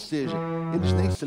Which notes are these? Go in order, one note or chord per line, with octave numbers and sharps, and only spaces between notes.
E3
F#2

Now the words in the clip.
seja, eles nem se